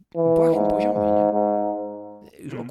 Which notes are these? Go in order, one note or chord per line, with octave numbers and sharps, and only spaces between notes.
E3
G#2
G#2
G#2